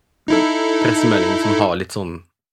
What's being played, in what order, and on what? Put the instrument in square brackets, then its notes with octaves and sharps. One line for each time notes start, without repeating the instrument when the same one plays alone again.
[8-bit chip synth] D#4 E4 A4